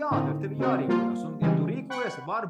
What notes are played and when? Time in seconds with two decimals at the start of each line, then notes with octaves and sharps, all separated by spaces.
0.11 A2 D3 C4 D#4
0.58 C#3 G#3 C4 F#4 A#4
0.88 F3 G3 A#3 F4
1.42 C#3 E3 G3 G#3 D4
1.90 F#5 G5 B5 C#6 F#6